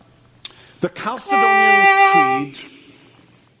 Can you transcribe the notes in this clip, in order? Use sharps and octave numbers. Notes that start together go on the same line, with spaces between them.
G4